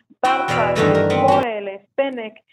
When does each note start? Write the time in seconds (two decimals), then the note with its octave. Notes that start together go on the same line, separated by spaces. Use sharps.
0.24 E4 F#4 G5
0.48 E2 B2 D5 E5 F5 B5
0.75 G2 D#3 E3 G3 A3 F#4
0.95 A#4
1.10 B3 C4
1.28 F#4 G4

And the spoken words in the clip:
ברחש, קהל, פנק,